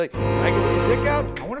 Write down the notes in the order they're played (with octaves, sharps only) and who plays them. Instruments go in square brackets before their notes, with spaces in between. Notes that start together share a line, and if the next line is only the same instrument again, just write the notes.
[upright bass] G#1 [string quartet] D2 C#3 A#4 [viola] F3 G3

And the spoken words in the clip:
like dragon with his dick out. I want